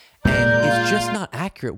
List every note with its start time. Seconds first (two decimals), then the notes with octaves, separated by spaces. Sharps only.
0.25 A#2 G#3 A#4 D5 G6
0.61 F4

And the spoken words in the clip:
and it's just not accurate.